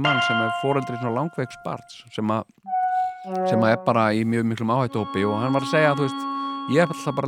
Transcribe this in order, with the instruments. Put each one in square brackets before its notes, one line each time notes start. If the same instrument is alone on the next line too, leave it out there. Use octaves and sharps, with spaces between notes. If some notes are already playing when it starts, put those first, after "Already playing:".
[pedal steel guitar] F5 C6
[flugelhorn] F#5
F#3
[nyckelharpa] C#4 C#6